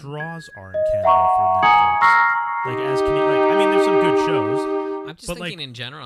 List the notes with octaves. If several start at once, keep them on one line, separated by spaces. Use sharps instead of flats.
G#6
D#5
E5 F#5 A#5 C#6
G#5 A#5 D#6 G#6 C#7 F#7
A#5 C#6 E6 F6 A#6 C7
D#4 G4